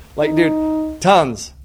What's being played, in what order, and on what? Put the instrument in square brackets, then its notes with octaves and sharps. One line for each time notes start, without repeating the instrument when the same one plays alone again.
[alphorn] D#4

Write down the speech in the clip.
like dude, tons.